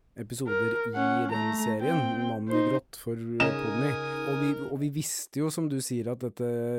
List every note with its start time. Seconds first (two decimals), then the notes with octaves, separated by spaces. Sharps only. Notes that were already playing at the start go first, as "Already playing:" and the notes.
0.47 A#4
0.94 C#4 F#5
1.32 A3 A#5
1.81 C4 G5
2.48 D#4 C5
3.40 C#3 D#4 A#4 G#5 D#6 E7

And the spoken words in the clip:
episoder i den serien, Mannen i grått for Podme. Og vi, og vi visste jo, som du sier, at dette